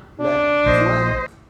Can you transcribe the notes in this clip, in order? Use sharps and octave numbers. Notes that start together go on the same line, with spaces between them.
D4
A#1 C5 D#5